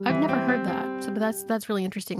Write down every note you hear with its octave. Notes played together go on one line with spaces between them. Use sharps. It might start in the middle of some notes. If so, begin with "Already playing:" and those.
Already playing: G3
E3
C4
C4
C4